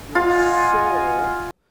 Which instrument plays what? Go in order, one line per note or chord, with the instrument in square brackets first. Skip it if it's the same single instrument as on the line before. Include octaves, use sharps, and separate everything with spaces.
[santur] F4 [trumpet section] D#5 F#5 G#5